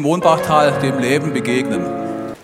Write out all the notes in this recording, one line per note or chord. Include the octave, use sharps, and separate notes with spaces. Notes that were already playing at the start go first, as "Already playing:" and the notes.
F#3 C5
C#5
A#3
C5
C#3 C#5
C#3
A3
C#4
F3
E4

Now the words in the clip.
Mohnbachtal dem Leben begegnen.